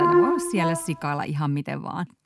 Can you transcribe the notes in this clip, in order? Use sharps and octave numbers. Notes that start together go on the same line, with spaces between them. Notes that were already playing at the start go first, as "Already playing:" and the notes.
Already playing: F4
E4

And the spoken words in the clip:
Ja ne voi siellä sikailla ihan miten vaan.